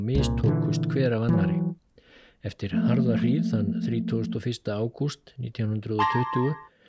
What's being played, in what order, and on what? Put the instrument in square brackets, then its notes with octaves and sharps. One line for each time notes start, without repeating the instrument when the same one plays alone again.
[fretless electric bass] C2 A#2
A#2 D3 E3
E3 F#3
[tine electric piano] F3 A3 A#3
[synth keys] A5 A#5 C6 D6 G#6 A#6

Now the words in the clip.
mistókust hver af annari. Eftir harða hríð þann 31. ágúst 1920